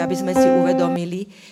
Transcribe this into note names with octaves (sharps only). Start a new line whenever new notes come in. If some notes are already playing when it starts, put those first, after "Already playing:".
Already playing: C4
C4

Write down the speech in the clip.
aby sme si uvedomili,